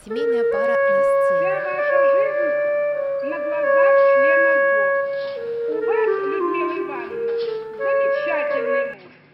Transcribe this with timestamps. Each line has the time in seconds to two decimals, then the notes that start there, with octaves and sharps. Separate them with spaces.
0.10 A4
0.16 A#4
0.51 C#5
1.55 D5
1.78 D5
1.90 C#5
2.24 D5
2.94 C#5
3.20 C#5
3.29 D5
3.64 C#5
5.02 C#5
5.37 A#4
5.71 A4
5.81 A#4
5.91 A4
6.07 G4
6.41 F4
6.77 G4
7.10 A#4
7.46 A4
7.80 C#5
8.15 D5
8.50 C#5
8.58 A#4
8.66 C#5